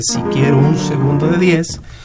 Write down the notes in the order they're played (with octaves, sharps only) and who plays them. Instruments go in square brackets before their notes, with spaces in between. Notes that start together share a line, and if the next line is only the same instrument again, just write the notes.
[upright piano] A#3
F2
G#3
D3
A#3
F#3
D3
F2
F#3 B3